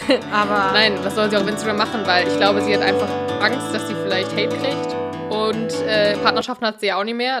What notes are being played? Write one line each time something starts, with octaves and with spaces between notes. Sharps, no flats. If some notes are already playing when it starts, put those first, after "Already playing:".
F#2 A3
D3
F#2 B3
B3
D3
C#4
F#2 A3
C#4
D3
E4
F#2 D4
E4
D3
F#4
G2 G4
F#4
D3 E4
D4
G2 B3
D4
D3
A3
G2 B3
A3
D3
B3
G2 C#4
B3
D3 C#4
A2 D4
E4
E3 D4
A2 E4
D4
E3
A2 D4
C#4
E3
D4
A2 B3
A3
E3 B3
G2
E3
G2
E3
G2 C#4
E3
A3
G2 B3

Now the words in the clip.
Aber Nein, was soll sie auch auf Instagram machen? Weil ich glaube, sie hat einfach Angst, dass sie vielleicht Hate kriegt. Und äh, Partnerschaften hat sie ja auch nicht mehr.